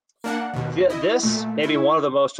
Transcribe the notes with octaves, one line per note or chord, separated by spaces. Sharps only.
A#3 D4 F#5
D#2 B2
E4 D#5
A#2 A3
E4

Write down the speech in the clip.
this may be one of the most